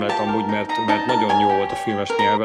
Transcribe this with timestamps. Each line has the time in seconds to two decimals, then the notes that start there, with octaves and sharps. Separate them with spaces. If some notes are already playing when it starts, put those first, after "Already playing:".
Already playing: F4
0.09 G4 A5
0.29 A#4
0.49 D#4
0.69 D#4 A#5
0.88 D#4 A5
1.09 A#4 A5
1.29 C#5 G#5
1.49 G4
1.70 C#5
1.89 C#5
2.10 A#4
2.19 A#5